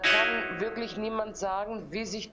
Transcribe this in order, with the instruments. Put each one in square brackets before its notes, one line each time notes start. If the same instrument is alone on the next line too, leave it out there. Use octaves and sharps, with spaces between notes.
[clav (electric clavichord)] D#4 E4 F#4 C#5 D#5 F#5